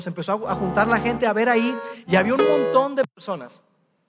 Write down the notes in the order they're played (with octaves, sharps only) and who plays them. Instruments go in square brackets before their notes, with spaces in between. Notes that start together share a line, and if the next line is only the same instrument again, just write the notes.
[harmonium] D2 D3 B3
A#4 C#5
F#2 D3 C4
[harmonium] E3 C#5 [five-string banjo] G#4 B4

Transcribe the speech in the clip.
Se empezó a juntar la gente a ver ahí y había un montón de personas.